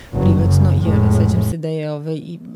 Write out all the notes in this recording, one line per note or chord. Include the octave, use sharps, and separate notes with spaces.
F#1 G2 F#3
F#2 C#3
F1 A2 G#3